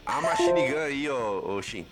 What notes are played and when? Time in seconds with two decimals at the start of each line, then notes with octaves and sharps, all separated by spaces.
0.24 E5
0.32 A5
0.39 F4
0.47 C5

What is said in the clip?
A machine gun aí, ô, ô Shin.